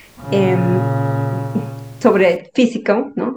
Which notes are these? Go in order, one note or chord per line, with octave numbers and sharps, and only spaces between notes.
A#2 C#3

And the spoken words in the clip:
em, sobre físico, ¿no?